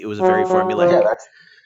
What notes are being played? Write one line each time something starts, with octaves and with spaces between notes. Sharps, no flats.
F#3
F#3
F3